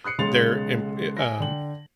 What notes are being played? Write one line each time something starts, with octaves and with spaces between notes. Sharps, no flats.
D#6 F#6 C7 C#7
B1 C#3 G#3 C6 A6 F7
G#5 A#6
D3 G5 F#7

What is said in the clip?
their um,